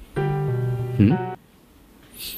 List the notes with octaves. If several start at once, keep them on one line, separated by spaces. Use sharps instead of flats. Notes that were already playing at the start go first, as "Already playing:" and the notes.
D3 G3 G4
B2
B2
F#3 F#4